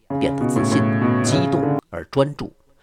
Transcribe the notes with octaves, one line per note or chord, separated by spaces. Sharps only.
C#3
C#3
B2
A2
A2
B2
B2
C#3
D3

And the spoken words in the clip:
变得自信、激动而专注。